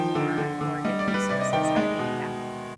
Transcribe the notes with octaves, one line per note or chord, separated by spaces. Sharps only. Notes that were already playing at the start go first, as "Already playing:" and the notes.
Already playing: D#3 F3 G5
D3
D3
D3
G3 D#5
D5
G3
B4
C3 D5
D#5
D#3 G5
D#5
G#3
B2